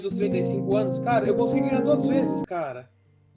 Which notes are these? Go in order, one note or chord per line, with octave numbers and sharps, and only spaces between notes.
F#3 A#3
C4
C3 A#3
D#3 A#3
C3 C4
D#3 A#3
C#3 C4
A#3
G#3
C4
C#3 C#4
G#3 A#3
D#3 C4
C#4
F#3 A#3 D#4
D#4